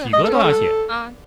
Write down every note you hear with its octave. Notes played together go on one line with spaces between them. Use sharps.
D#5
A4
C#4
A4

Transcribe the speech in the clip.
体格都要写啊。